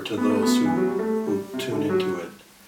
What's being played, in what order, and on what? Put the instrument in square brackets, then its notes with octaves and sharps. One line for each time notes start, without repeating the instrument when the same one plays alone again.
[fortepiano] B3
A3
B3
E3
F#3
G3
A3
G3
C3
D3
F#3